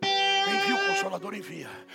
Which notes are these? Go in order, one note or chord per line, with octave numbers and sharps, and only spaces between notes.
G4